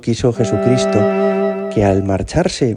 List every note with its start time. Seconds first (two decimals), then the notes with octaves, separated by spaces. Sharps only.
0.37 G3 E5